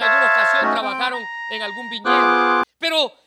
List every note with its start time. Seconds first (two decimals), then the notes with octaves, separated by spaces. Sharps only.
0.01 C5 C#5 E5 F5 A5
0.62 A3 C#4 D#4 F#4
0.82 C4 G5
1.13 A#5
2.05 B3 F4 G#4 C5 D6 F#6